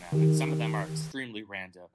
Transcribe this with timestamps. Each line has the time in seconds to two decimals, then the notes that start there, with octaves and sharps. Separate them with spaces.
0.12 D#3 G4